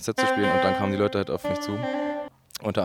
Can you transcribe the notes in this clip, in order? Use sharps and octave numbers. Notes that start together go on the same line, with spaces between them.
C4
C4
D4
C4
D4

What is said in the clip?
ein Set zu spielen. Und dann kamen die Leute halt auf mich zu. Unter